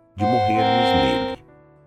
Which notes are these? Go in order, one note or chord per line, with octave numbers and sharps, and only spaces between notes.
C5 F#5
C4 A#4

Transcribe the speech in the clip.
de morrermos nele.